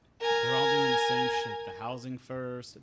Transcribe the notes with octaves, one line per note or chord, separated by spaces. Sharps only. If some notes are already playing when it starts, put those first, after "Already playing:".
A#4 G#5